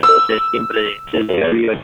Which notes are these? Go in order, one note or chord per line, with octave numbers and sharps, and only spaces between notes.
E6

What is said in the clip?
entonces siempre se llega